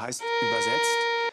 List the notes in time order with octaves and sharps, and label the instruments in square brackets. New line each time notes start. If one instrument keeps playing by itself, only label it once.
[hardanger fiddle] A#4